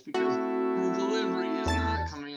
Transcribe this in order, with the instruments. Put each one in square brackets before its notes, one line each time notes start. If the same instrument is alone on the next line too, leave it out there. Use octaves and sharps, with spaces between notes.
[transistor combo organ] A3 E4 [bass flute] C4 [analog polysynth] F#4
[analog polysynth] E2 A5 A6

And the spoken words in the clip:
because her delivery is not coming